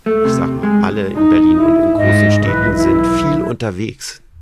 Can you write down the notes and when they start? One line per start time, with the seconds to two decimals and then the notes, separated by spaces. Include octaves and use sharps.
0.06 A3
0.25 C3
0.63 G#3
1.15 D#4
1.58 E4
1.97 G#2 D#5
2.46 B1 E3 B4
2.76 E4